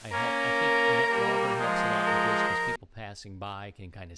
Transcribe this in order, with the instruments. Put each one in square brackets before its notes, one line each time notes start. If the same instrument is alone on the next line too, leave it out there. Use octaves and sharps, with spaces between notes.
[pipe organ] A#3 C#4 [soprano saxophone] A#4
[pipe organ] G3 A#3
F3 G#3
[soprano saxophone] A#4